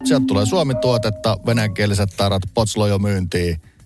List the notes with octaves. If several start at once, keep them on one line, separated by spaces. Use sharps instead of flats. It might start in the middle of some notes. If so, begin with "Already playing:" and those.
C4
A3
D#5
E3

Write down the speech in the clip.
Sieltä tulee Suomi-tuotetta, venäjänkieliset tarat, potslojo myyntiin.